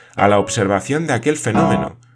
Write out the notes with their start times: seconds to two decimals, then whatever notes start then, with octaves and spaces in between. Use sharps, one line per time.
0.18 C#5
1.55 C2 C#4 E4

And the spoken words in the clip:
a la observación de aquel fenómeno,